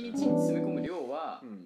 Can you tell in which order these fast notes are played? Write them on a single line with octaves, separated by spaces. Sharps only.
C#4 G3 D4 B3 E3